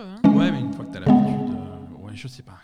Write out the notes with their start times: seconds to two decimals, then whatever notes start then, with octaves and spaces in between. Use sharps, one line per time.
0.24 E3 G#3 C#4
1.06 C#3 G#3 B3